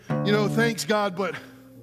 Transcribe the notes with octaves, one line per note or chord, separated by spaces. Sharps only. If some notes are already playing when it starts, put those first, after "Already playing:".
D2